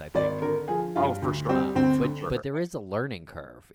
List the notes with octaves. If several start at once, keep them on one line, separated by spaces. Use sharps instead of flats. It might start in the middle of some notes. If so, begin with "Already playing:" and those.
G#1 D5
D3 A#4
F3 G#4
G2 F4
D2
G3 C4
D2 C4
D3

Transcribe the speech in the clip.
I think, oh for sure um, for but sure. but there is a learning curve.